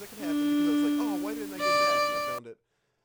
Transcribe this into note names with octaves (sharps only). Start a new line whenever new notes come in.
D4
D5